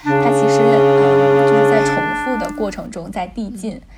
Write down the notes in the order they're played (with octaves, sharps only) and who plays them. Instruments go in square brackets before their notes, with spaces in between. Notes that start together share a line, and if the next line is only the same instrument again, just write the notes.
[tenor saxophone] C#3 [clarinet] D4